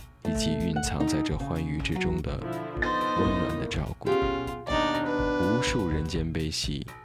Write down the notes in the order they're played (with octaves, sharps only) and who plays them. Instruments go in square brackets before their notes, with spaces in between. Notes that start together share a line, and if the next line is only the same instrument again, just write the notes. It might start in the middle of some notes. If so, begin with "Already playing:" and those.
[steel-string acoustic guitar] A3
F#5
D#4
C#3
F#3
[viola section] D3 F3 E4
[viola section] B3 [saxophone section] D#4 [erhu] C5 [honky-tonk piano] A6
[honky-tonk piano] A2 A#3
[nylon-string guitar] B3 G4 G#4 [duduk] C#4 [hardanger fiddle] F4
[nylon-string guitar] D#2 B2 [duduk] D4 [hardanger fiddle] D#4 D5
[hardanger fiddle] B4